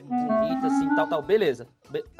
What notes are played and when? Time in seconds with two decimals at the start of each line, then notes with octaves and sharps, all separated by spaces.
0.10 B3
0.29 A3
0.49 C4
0.61 C4
0.69 C#4
0.89 D4